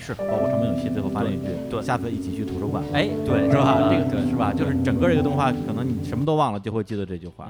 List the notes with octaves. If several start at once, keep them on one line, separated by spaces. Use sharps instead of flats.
G3 D5
E5
C3 D5
E2
E2
G3
C3
A3 D5
F#3
F#2
F#2
A3
F#3
D3
G2
A3
A1 D5
D3 E5
G2 E5
C3
E2
F#1
F#1
C3
E2
D3 G5
E2
G3
F#1
D3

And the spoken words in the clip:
是，包括长门有希最后发了一句：“对下次一起去图书馆吧。”哎，对，是吧？啊这个对是吧？就是整个这个动画，可能你什么都忘了，就会记得这句话。